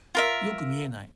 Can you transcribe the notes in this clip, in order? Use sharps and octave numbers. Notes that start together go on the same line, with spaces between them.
F4 A#4 E5